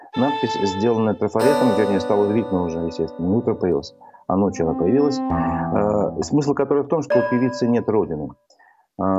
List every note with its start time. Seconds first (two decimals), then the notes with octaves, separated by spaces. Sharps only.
0.15 A4 A5
1.40 B3 C#4 D4 A5
4.46 C4
5.30 E2
7.10 D5 A#5 B5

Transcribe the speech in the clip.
надпись, сделанная трафаретом, вернее, стало видно уже, естественно, не утром появилась, а ночью она появилась, э, смысл которой в том, что у певицы нет родины.